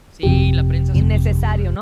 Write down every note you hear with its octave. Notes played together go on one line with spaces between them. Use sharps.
G1 F2 C3 G4
G1 F2 C3